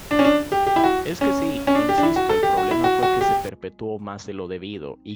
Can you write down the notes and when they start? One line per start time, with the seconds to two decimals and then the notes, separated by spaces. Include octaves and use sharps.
0.11 D4
0.19 C#4
0.25 D4
0.52 G4
0.67 G4
0.76 E4
0.84 F#4
1.21 C#4
1.67 C#4
1.75 D4
1.89 G4
1.98 D4
2.03 E4
2.16 F#4
2.29 A4
2.43 G4
2.57 F#4
2.71 E4
2.84 F#4
3.03 F#4
3.21 G4